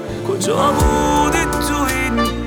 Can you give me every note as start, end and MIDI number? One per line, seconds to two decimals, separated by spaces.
0.57 1.65 38
0.57 2.15 59
0.57 2.15 69
0.57 2.15 71
2.17 2.25 65
2.17 2.25 67
2.17 2.29 74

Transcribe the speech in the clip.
کجا بودی تو این